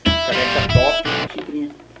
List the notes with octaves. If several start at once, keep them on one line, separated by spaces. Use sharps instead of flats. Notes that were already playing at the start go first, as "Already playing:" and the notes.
E4
G3 F4
E4
B1 D3